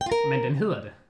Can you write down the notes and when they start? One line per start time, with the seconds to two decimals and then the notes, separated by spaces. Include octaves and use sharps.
0.01 G5
0.06 F4
0.12 A#4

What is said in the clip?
men den hedder det.